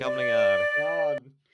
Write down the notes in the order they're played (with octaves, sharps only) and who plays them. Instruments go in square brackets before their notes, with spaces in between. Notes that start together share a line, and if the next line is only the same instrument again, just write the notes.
[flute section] D5